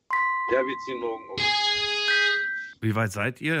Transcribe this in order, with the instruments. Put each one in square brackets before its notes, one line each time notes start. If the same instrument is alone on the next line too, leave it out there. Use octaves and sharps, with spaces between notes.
[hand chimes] C6 B6
[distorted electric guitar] G#4 G#5
[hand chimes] G6 B6